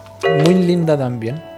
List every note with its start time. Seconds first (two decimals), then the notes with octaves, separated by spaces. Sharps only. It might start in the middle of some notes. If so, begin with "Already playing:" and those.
0.23 G4 A#4 C#5 F5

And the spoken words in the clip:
muy linda también,